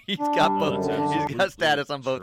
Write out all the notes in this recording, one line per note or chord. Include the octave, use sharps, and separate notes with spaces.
D4
G3
F#2
D3
D4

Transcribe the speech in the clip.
He's got No, both. He's got status on both.